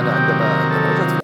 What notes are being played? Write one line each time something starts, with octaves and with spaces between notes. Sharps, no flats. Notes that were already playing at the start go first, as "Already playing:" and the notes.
Already playing: C3 D#3 F#3 A#3
G4
A#4
A4
F4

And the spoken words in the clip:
أنا عندما عندما رجعت في